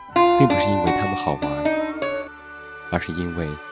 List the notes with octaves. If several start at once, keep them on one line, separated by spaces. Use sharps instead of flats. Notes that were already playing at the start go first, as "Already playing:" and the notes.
F4
D4
F#4
D4
D#4
C#5